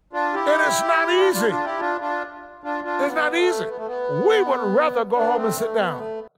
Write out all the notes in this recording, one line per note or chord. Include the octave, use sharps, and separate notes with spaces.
D4 F4
E4 G4
D4 F4
D4 F4
D4 F4
E4 G4
D4 F4
D4 F4
D4 F4
D4 F4
B3
A3
B3
A3
B3
B3 D4
A3 C4
A3
B3
A3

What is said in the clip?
And it's not easy. It's not easy. We would rather go home and sit down.